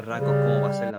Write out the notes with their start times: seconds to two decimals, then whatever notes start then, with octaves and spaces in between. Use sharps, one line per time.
0.12 F3
0.16 C#3 G3